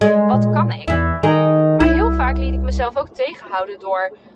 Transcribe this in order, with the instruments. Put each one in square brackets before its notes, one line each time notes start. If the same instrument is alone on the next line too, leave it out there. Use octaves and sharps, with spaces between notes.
[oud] G#3
[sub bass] A#2
[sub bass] E2 [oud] E3 E4
[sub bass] D#3 [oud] D#4 G#4 A#4
[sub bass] C2 [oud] E4